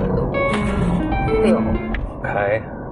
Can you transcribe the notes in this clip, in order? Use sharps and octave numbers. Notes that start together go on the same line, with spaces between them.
F#2
C#2
C#5
G#3
G3
F2
D#4
G5
A4
A3
A2
F4